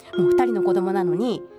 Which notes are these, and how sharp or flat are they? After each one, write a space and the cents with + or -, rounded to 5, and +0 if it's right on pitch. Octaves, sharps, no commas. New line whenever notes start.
F4 +25